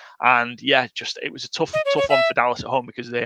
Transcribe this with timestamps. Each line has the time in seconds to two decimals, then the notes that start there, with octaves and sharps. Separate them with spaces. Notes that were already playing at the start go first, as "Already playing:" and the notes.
1.73 D#5
1.85 C#5
1.97 C#5
2.09 E5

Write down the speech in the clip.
And yeah, just it was a tough, tough one for Dallas at home because they